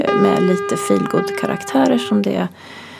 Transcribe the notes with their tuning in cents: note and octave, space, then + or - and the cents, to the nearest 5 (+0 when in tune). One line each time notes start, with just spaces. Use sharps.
G4 +45
G4 +25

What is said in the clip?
eh, med lite feelgood karaktärer som det är